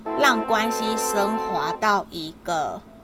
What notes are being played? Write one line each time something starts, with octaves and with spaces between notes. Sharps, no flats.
B2 C4 E4 A4
A4